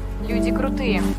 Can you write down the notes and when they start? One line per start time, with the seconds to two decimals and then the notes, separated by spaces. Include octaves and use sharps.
0.21 G#3
0.29 G3 A3 E4
0.58 D4
0.87 F3 G3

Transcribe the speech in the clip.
Люди крутые.